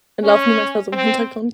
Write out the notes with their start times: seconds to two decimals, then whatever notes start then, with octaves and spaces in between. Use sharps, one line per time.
0.24 C#4
0.92 C4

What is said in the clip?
dann laufen die manchmal so im Hintergrund.